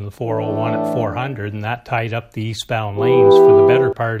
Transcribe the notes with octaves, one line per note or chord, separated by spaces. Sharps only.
A2 E3 A3 D4
E3 B3 E4 G4 B4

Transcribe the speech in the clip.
in the 401 at 400, and that tied up the eastbound lanes for the better part